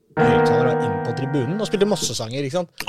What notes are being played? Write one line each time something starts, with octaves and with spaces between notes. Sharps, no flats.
D#3 A#3 B3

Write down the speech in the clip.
høyttalere inn på tribunen og spilte Mosse-sanger, ikke sant.